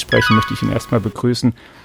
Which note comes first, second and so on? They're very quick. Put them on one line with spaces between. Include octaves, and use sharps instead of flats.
G#6 B5 F#6 D#6 C#6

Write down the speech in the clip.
sprechen, möchte ich ihn erstmal begrüßen.